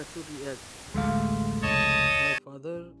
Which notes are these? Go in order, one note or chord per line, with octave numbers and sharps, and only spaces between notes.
A1 D2 G#3 A3 F5
F1 C#2 C#5 D#5 A5